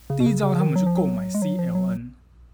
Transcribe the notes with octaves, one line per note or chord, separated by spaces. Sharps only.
C#3
B2
C#3
C#3
D#3
F#3
F3
F#3
G#3
F#3
F3
F#3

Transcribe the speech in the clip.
第一招，他们去购买 CLN。